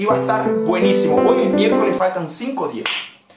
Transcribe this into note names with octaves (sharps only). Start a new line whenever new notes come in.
C3 B4
A3 A4
G3 B3
B3
C4 F4
G3 D4
C4